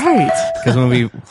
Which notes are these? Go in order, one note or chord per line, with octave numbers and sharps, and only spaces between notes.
F#5
F#5
E5